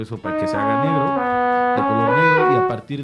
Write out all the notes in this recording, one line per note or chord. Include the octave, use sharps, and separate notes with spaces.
D#4
C#4
C#4
B3
C#4
B4
F#4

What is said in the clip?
eso para que se haga negro, de color negro, y a partir